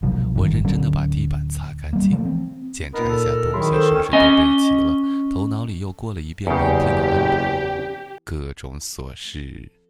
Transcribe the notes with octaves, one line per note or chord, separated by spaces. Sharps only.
C2 B2 F3 F#3
G1 D#3
D1 D3 F#3 C#4
G3 A#3
E3 F3 A3 A#3
C4
A#2 B3 D#4 A#4
A4
D#3 F#3 E4 G#4 C6
A4 C5
C#4 G5
C#4 D#5 G#5
F#1 E2 C#3 G4